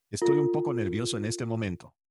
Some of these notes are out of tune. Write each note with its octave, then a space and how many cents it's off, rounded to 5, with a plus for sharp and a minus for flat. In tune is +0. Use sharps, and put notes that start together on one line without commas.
F4 +0 A4 +45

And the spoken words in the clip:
estoy un poco nervioso en este momento.